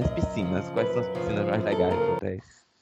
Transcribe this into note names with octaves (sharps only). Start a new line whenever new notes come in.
F#2 D#5
C#3 F3
F#2 B4
C#3 F3
F#2
A4
C#3 F3 A#4